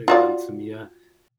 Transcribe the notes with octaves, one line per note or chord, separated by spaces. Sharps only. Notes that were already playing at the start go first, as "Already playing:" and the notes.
F4 F#4 D5